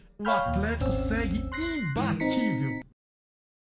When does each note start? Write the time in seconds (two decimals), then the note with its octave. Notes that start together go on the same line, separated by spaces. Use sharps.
0.25 C#5 F5 G5 B5 F6 G6
0.46 D#2 A#2
0.80 G#1 D#2 C4 C#4 E6
1.52 C6 F#6 A#6 C7
1.96 G#2 D#3 E3
2.20 C4 D#4 A#5 B6 C#7